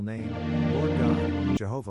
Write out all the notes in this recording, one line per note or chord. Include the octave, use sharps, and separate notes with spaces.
F2 D#3 A#3 D4
F2 C3 G3 D4 F4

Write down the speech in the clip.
name, Lord God, Jehovah